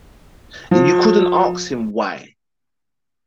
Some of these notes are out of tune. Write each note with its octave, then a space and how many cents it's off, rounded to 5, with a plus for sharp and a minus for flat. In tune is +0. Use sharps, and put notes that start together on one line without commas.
F3 +35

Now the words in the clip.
and you couldn't ask him why.